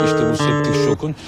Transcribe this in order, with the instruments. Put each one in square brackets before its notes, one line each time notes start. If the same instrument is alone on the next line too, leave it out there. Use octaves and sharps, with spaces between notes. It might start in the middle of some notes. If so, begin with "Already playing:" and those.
Already playing: [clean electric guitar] D#3 [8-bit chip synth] A4
[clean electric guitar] D3
[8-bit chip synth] A4
A4
G#4